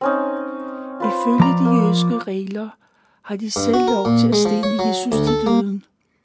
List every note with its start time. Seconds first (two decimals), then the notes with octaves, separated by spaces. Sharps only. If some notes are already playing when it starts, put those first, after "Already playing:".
0.01 C4 C#4 D#4
1.00 F4 B4 C5
1.40 F3 D5 A#5
1.65 A#3
3.56 G2
3.74 F#4
3.88 A#4
4.05 A#2
4.33 G#3
4.45 F3
4.63 C#5
4.79 F#3
5.12 D2
5.27 A4
5.47 A#3